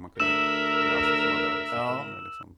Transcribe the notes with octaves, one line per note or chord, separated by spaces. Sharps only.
D2 A#4 E5 E6 E7